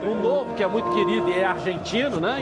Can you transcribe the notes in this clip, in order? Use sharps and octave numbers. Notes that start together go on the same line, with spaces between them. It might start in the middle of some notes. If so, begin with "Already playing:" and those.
Already playing: C3 D#3
F#3 A#4
A#4
A#3
D#4
F3